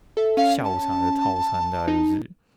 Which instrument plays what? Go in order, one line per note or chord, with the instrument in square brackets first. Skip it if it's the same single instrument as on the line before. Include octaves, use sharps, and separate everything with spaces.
[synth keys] A4 E5
[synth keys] C#4 [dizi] F5
[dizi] A5
[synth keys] D#4